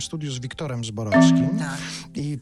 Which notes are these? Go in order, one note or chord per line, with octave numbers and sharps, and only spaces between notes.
E3 C4 E5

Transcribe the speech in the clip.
studiu z Wiktorem Zborowskim Tak. i